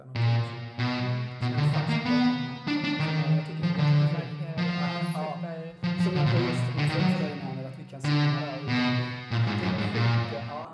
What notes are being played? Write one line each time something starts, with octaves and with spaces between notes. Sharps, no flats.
A#2
B2
B2
D3
D#3
A#3
B3
D4
D4
D#3
F3
D3
F3
F3
F3
D3
A#2
B2
D3
D#3
F#3
D3
B2
A#2
G#2
F#2
G#2
A#2